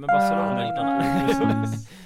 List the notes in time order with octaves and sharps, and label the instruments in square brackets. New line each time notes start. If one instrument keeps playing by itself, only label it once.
[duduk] G3 [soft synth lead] F5
[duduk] C#4
[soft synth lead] A2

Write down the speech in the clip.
med Barcelona gjort innan. Precis.